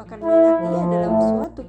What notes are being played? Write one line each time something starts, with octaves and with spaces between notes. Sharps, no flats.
E4
F3
A2